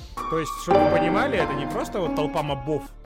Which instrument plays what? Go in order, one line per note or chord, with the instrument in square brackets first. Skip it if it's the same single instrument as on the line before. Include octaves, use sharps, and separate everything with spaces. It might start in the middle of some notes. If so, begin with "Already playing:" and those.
[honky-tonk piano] C#6 D6
[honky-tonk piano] G1 D#3 D7 [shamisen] G4 D5
[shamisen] F4
[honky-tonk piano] C#4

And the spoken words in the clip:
То есть, чтобы вы понимали, это не просто вот толпа мобов,